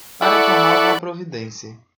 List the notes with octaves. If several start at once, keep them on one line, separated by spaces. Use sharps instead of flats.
E4 A4 D5 F#5 B5 C#6